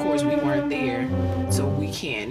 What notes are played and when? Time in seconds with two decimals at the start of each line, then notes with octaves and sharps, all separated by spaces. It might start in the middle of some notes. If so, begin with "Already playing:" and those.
Already playing: D4
0.72 C4
1.09 F#2 C4
1.47 G2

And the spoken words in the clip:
course, we weren't there, so we can't